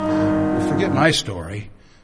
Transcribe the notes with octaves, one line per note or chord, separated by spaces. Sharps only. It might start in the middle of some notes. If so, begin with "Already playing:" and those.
Already playing: G2 D#4
G#1
G#1
F3
G2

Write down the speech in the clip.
Well, forget my story